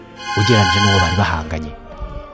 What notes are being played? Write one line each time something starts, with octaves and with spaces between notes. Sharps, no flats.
G#5 C6 F#6 G6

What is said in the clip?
ugereranyije n'uwo bari bahanganye.